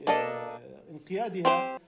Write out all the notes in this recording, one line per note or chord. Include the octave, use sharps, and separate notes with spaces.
A#3 D4 A4 D#5
C4 G4 C5